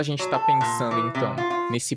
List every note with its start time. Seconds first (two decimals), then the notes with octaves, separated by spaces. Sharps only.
0.19 F#3
0.34 A4
0.61 A#2
0.91 E3
1.15 C3
1.38 F4
1.50 F4